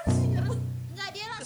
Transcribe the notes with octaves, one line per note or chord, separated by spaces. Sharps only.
F#2 B2